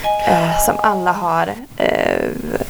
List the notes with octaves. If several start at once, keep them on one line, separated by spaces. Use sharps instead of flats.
D#5 G#5